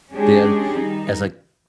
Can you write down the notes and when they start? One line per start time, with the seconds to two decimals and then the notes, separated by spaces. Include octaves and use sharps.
0.11 G#3 C#4 D4 G4 G#4
0.77 D#3 G3 D#4